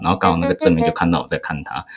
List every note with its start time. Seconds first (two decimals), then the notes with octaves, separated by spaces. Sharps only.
0.24 A#3
0.42 C#4
0.62 D#4
0.80 A#3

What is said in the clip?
然后刚好那个正妹就看到我在看他，